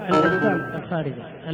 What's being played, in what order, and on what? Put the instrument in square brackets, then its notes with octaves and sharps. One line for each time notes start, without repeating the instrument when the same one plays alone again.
[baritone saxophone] D#3 [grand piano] E6
[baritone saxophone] E3
[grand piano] G6
[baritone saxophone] F#3
D3
C#3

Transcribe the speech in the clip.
الأجسام الخارجة